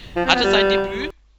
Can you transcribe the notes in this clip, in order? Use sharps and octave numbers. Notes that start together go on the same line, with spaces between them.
F3
C4
B3
G3